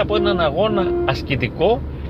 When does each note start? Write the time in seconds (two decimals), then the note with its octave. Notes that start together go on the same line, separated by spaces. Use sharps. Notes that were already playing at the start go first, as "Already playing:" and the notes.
0.10 F4
0.67 F4